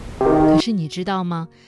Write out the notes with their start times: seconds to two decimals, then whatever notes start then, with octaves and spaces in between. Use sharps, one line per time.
0.21 C3
0.26 D#3